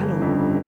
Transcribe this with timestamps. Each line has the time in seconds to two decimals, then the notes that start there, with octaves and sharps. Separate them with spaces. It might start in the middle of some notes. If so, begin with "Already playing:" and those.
Already playing: G1 G2
0.20 F2 C#3